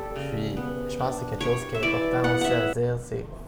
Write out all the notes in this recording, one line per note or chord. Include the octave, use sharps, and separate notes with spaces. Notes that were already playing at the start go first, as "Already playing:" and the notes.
Already playing: G3 A4
C#3
B3
D4
G3 C#5
E5
E3 D5
B3 F#5
E5 F#5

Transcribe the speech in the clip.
Puis, je pense que c'est quelque chose qui est important aussi à dire, c'est,